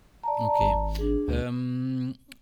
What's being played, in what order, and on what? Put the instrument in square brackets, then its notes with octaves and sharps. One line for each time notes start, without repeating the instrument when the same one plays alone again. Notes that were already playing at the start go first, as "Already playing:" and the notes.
[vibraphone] D5 A5 A#5
[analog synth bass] G#1
[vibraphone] D4 G#4
[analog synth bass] D2